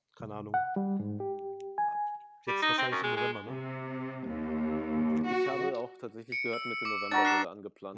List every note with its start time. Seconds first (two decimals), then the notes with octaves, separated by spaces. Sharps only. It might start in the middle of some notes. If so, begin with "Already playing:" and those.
0.20 C2
0.54 F#5
0.76 G3
1.00 G#2
1.20 G4
1.78 G#5
2.48 G3
2.62 D#4
2.78 C4
2.92 F#2
3.04 G#3
3.17 G#3
3.50 C3
4.28 D#2
5.27 F#4
6.32 C#7 D7
6.53 E6
6.85 D6 C#7
7.11 D4 F#4 A#4 A6
7.25 F#6 C7 E7